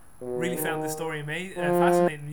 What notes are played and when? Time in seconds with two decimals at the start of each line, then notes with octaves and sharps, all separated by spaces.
0.21 B2
0.55 D#3
1.57 F3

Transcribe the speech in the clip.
really found this story ama- uh, fascinating.